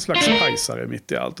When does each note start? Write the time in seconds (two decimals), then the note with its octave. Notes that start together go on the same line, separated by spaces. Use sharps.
0.16 F4
0.21 D4
0.26 A3
0.32 A#4